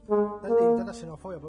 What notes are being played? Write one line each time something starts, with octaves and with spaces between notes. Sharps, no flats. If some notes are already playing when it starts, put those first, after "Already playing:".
G#3
A#3